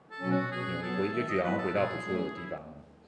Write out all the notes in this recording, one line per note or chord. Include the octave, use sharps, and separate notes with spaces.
A4
B2 F#3 C#4
F#4
B2 G#4
F#3 B3 A4
D#3 E5
D#5
F#3 B3 E4 B4
A4
B2 G#4
F#3 A3 C#4
E4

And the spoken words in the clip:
纽回就觉得好像回到不错的地方？